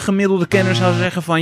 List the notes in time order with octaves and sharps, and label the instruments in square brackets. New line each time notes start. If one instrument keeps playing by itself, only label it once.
[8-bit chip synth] A#2